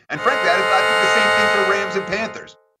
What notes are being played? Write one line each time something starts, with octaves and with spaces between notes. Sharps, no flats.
A4 C5 D#5 F#5 G#5 F6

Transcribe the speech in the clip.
And frankly, I, I think the same thing for Rams and Panthers.